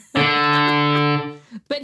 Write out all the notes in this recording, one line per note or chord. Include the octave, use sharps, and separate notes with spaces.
D3